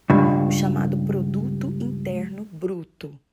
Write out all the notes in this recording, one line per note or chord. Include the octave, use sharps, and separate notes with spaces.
C#2 G2